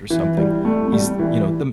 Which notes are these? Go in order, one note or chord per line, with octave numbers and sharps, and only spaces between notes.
E3
G3
A3
A3
G3
E3